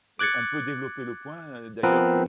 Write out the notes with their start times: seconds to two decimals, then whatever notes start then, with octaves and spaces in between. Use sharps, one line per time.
0.19 D6 F#6 G#6 A6 C#7
1.83 F3 B3 C4 A#4 B4